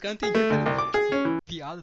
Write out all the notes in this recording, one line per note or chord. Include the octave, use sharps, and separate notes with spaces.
G#4
A3
D2
C2
D6
G#4
C#4
E3